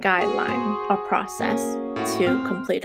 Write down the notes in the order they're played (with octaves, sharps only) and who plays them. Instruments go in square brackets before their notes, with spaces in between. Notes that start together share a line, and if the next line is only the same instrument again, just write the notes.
[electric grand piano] F#4 G#4
[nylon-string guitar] C5
A#3 C#4
[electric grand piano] A2 F#4
[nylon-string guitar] C4 [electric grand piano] F6